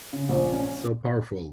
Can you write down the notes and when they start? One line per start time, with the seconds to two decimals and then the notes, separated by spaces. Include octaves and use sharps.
0.13 C#3
0.29 A#1
0.52 C#4